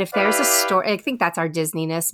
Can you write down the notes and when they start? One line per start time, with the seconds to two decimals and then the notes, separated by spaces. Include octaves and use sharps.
0.12 E4 G4 B4 D5 F5